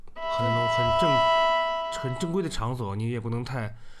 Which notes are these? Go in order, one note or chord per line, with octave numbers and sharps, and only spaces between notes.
E5 B5